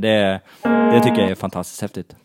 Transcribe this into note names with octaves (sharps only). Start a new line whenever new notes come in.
G#3 A#3